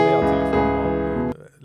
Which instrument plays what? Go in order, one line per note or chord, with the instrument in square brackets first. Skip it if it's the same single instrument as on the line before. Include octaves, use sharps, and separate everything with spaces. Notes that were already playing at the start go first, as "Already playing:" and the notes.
Already playing: [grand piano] E3 G#4
C#2
C#2 G#4
E3
B2